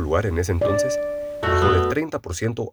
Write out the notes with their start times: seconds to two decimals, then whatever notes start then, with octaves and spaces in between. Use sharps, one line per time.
0.61 D5
1.43 F2 A3 F#4
1.62 B3